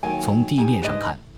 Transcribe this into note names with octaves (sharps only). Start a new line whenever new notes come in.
D#3 F#3 A#3 G#5
D#4 G4 G#5
G#2 G#3 D4 B4 D#5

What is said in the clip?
从地面上看，